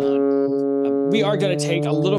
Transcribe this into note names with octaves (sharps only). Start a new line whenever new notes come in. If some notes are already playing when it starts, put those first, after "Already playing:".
Already playing: C#3
C#3
D3